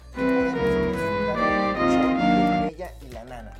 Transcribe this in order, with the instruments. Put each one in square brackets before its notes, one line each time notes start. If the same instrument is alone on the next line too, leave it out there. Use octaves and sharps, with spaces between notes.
[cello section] E3 G3 C4 [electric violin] B4
[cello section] D2 C#3 F#3 B3 E4 [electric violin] A#4
[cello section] G2 E3 G#3 [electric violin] B4
[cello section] G3 A#3 D#4 G4 C5 [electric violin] D5
[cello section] D#2 D#3 G#3 C4 F4 [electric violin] D#5
[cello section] D#3 F#3 A#3 D4 [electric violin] F5